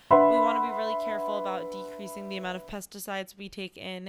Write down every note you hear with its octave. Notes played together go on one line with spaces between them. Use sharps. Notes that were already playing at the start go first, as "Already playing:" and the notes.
D4 B4 E5 F#5 B5 C6